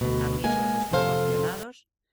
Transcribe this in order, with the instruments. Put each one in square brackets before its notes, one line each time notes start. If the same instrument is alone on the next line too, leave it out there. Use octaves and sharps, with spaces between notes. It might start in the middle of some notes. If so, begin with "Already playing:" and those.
[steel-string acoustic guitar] D2 B2
G#3 A#3 G#5
F2 C3 A4 C5 F5